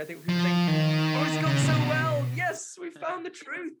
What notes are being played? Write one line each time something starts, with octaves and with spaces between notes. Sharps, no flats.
F3
D#3
C#3
A#2
B2